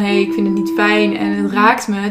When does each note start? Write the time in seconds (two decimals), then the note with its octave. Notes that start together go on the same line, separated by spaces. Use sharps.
0.09 F4
0.25 E4
1.19 D#4
1.36 D4
1.52 B3